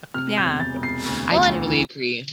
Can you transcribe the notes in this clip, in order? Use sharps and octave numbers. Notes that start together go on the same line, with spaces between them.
C3 F6
G6
E1
A6
E1
C7
D2
D2
E3